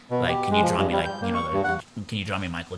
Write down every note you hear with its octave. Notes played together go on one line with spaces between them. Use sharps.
B2
G4
G#3
F3
G2
G3
G6
A#3
C#6
G2
F#5